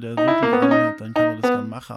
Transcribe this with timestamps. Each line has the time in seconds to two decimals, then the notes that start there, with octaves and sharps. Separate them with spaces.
0.17 D#4
0.28 E4
0.43 A#3
0.53 B3
0.62 C#4
0.71 D#4
1.16 D#4
1.43 B3